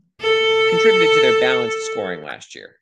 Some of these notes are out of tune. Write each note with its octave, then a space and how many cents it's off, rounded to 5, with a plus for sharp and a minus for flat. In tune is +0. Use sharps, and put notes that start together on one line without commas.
A4 +10